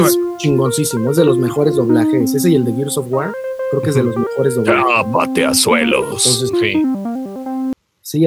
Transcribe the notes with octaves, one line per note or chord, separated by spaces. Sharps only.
F4
A#4
A#4
C5
A#4
A#4
F4
D#4
C4
D#4
A#4
C5
C5
C5
C5
G4
A#4
F4
C4
A#3
A#3
C5
G4
A#4
G4
F4
D#4
C4
G3
A#3
C4
G3
C4
C4